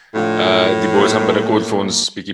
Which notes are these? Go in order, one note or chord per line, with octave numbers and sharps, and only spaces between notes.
A2 D3 F3 A3 D4 F4
A#2 F#3 A#3 D#4